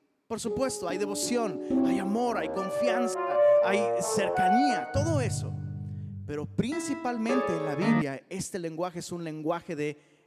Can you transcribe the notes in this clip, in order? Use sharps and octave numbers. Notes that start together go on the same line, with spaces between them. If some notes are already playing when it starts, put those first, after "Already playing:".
G#4
D4
F#4
C4 E4 G4 C5 C#5
D#2
D5
F#3
F4
D5
A#2
A3
F2
F#5
D#3
G2 A#2 D3 G3
E4
G#4 A4 C#5 D5
D#3 A3 A#3 D4 D#4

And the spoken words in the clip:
por supuesto, hay devoción, hay amor, hay confianza, hay cercanía, todo eso. Pero principalmente en la Biblia, este lenguaje es un lenguaje de